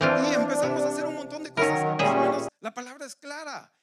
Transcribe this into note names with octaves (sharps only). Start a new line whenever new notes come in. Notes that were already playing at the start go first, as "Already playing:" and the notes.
E3 C4 D4 F4
C3
D#3 F#3 C#4 A#4
A#2 G3 C#4 G#4 E5